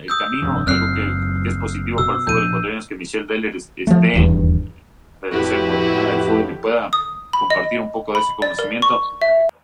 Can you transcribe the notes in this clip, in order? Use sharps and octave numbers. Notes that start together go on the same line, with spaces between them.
D#6 E6 G6
F1 G2 D3
F#1 F#2 C4 F6 F#6 C7
B2 E6
A#1 G6 D#7
F3 A3
D#1 E2 G2
F2 A2 E4 F#4 G4 B4
D#6
B5
D#5
B5
D5
A#4
C#6
E5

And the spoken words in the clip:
el camino. Algo que, es positivo para el fútbol ecuatoriano es que Michelle Deller esté en la Federación Ecuatoriana de Fútbol y pueda compartir un poco de ese conocimiento.